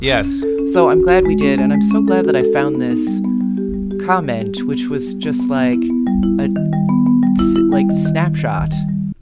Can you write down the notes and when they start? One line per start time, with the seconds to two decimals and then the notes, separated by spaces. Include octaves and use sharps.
0.09 C#4
0.25 C#4
0.42 A4
0.59 C#4
0.75 F#4
0.91 F#4
1.08 F#4
1.25 G#3
1.41 C#4
1.58 G#3
1.74 G#3
1.91 C#4
2.08 A4
2.24 F#4
2.41 A4
2.57 D#4
2.75 B3
2.90 D#4
3.07 G3
3.24 B3
3.40 G3
3.57 G4
3.74 G3
3.91 G4
4.06 G4
4.24 G3
4.40 G4
4.57 B3
4.73 B3
4.90 G4
5.07 G3
5.23 B3
5.40 B3
5.56 B3
5.73 E4
5.90 B3
6.07 G3
6.23 E4
6.40 G3
6.56 D#3
6.73 G3
6.89 B3
7.06 B3
7.23 G3
7.39 E4
7.56 E4
7.72 G3
7.89 D#3
8.06 D#3
8.22 D#3
8.39 D#3
8.56 D#3
8.72 G3
8.89 G3